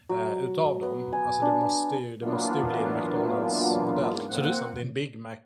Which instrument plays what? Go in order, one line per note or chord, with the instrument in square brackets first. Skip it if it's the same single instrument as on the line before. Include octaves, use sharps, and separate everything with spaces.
[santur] F#3
B3
G#5
D4
[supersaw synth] E3 F#3 A#3 B3 D4 F4
A#3 C4 F#5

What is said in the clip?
eh, utav dem. Alltså du måste ju, det måste ju bli en McDonalds-modell. Med Så du- liksom din Big Mac.